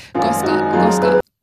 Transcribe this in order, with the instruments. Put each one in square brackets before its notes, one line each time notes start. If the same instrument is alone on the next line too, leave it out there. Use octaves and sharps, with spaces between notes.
[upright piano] G#1 F#2 F3 C#4 F4
D#4 F#4
F2 D#3 F#3 F4 G#4
G#4 B4